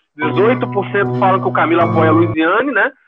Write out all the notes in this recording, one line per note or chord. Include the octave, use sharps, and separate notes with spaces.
B2 B5
B2
A2 F3 C#6